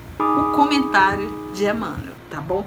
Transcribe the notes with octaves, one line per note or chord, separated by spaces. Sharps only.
D#4 G#4 G#5 B5 D6 D#6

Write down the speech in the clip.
o comentário de Emmanuel, tá bom?